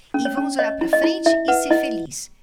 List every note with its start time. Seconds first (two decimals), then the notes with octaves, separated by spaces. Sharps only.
0.14 C#4
0.25 C#5
0.37 C#4
0.59 C#5 D#5
0.81 E4
0.93 D#5
1.04 E4
1.26 E4 E5
1.48 B4 F#5
1.70 E4 D#5